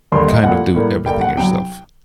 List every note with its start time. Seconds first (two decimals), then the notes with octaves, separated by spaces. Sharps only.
0.12 D#2 D3 G3 A#3 C6
0.28 D#5
0.43 C2 A#2 A3 F#5
0.74 A2 G3 A#3
1.06 G2 D3 G3 A#3 G5
1.21 F#5
1.37 C2 C3 F#3 G5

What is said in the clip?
kind of do everything yourself.